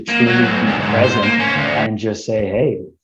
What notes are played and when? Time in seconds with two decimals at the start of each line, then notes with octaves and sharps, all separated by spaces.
0.08 A#3
0.26 F#3
0.41 B1
0.66 D2
0.79 G#2
1.04 C5
1.22 A#3
1.39 C#4
1.56 D2